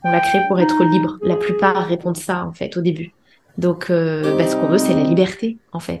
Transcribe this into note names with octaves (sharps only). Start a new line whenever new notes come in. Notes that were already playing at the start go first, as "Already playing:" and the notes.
G5
D#4
G#4
C3 G3 C4 D#4 G4